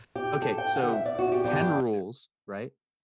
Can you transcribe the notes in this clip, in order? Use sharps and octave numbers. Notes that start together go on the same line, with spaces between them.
G4
A4
G5
F#5
E5
D5
F#4
G4
G2 E3 B3 D4 G4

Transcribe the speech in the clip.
okay, so, 10 rules, right?